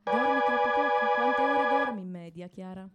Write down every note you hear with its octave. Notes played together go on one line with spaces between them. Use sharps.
B4 D5 G#5